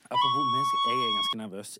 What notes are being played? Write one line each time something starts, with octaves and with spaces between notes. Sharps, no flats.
B5
C#6